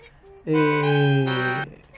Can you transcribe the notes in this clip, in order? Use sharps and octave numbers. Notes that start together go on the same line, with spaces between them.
B4 C5 F#5
G5 G#5
F#3 G3 G5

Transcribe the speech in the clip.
eh,